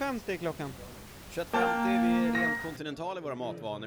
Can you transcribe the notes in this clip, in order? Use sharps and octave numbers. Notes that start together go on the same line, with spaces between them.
A#3 G5 A5 F6
A#6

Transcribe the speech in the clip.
21.50 är klockan. 21.50, vi är rent kontinentala i våra matvanor.